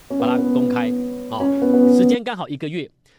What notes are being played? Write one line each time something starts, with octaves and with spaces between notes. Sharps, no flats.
C#4
B3
B3
C#4
B3
B3
C#4